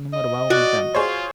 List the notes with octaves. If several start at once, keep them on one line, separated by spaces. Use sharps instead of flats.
D#5
F#4 D5
F4 G#4 C5 C#5